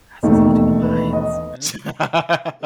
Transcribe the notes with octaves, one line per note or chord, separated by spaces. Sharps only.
E1 D#2 D#3 A3
B4
D#5